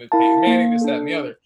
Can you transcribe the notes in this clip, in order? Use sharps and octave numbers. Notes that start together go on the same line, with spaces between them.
E4 A#4 F5 A5
A#3
D4 A4